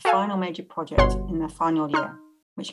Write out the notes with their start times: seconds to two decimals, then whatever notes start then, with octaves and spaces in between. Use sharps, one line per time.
0.05 F#4 A4 F5 G#5
0.97 G1 B2 C#5 F#5 C6
1.94 D#4 C6 F6 G6